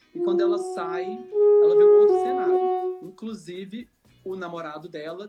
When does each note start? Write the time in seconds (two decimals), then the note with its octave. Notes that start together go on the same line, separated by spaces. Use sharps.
0.17 F4
0.55 F#4
1.33 G#4
1.71 G#4
2.09 F#4
2.47 F#4